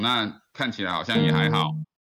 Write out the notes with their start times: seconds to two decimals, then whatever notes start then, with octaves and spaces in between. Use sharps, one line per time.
1.15 D#3 A#3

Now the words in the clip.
那看起来好像也还好，